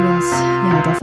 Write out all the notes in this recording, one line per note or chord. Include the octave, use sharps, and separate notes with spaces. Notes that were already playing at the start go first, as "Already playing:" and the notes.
Already playing: C#2 F4
C3
C#2